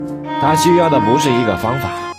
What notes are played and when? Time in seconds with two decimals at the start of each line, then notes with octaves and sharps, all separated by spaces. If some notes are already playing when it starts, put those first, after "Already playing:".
Already playing: D2 D3 F3 C4
0.26 D#4
0.92 G#1 G2 D#3 D#4
1.26 F4
1.60 F4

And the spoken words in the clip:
他需要的不是一个方法，